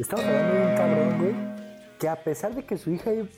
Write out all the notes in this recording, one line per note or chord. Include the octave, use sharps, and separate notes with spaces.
B2 G#3 D#4 C#5 D#5